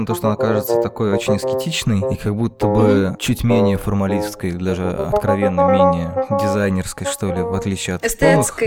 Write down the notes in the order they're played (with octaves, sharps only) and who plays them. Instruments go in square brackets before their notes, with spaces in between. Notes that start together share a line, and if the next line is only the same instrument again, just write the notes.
[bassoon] F3
C#3
C3
A#2
C3
A#2
A#2
C3
C3
C3
G#2
G2
G#2
A#2
G#2
G3
G#3
C#4
C4
C#4
C4
C#4
C4
C#4
C#4
C4
A#3
G#3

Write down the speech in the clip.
на то, что она кажется такой очень эскетичной и как будто бы угу. чуть менее формалистской, даже откровенно менее дизайнерской, что ли, в отличие от эстетской,